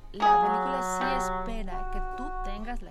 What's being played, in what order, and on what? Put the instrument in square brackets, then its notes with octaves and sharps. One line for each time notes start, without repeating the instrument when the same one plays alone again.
[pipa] A#3 G#4
[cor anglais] F#3
[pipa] G3
[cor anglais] F#4